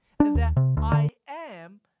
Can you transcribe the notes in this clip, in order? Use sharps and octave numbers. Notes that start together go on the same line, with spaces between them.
D4
D#2
C3
D2
D3